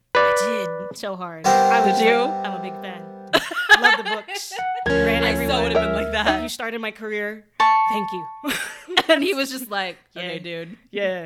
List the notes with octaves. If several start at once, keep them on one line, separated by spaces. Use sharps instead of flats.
B4 D5
G3 B3 E4 G4 A#4 C5
F#5
D2 F3 C#4 A#4 G#6
A#4 E5
D#4 E5
A5 C#6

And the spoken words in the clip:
I did so hard. I was Did just like, you? I'm a big fan. Love the books. Read I everyone. so would have been like that. You started my career. Thank you. and he was just like, okay, dude, yeah.